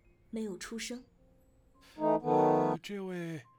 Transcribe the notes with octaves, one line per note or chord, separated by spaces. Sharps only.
E3 A3 D#4
D#3 A3 B3